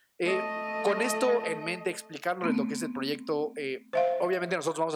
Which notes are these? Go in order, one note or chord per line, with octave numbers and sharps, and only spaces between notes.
A3 D#5
A3 B3 C4
C5 E5 F5